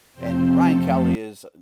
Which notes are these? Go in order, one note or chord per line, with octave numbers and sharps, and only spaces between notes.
F2 C3 F3 C4 C5
A3 A4